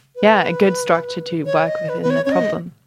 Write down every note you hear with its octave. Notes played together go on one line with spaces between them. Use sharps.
B4
C#5
D#5
B4
B4
C#5
C#5
D#5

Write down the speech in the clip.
yeah, a good structure to work within mm-hmm. the problem?